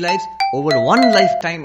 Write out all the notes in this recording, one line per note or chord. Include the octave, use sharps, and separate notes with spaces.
A5
G5
E5
F5
E5
E5
F5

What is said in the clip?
lives, over one lifetime